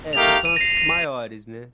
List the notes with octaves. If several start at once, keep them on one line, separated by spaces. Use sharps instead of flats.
A3 D#4 G4 A#4 F5 F7
D#7
A#6
C7
A#6